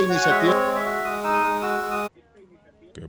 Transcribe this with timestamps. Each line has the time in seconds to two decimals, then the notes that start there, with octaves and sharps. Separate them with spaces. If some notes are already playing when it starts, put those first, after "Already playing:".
Already playing: C#5
0.09 F#4
0.15 G#5
0.24 F#5
0.28 G#3 E5
0.39 D#5
0.47 C4 C#5
0.66 G#3
0.76 E5
0.85 F#4
1.04 G#3 D#6
1.24 D#4 E6
1.33 D#6
1.43 G#3
1.62 F#4 E6
1.81 G#3
1.91 D#6